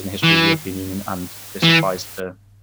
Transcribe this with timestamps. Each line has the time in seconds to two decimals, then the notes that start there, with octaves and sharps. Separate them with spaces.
0.24 E3
1.63 E3